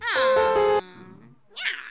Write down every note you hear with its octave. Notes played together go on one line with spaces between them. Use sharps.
C5
A4
G#4